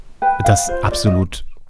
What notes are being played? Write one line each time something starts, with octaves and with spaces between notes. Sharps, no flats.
B4 G5
F5
F4 C5
D#5
D5
D#5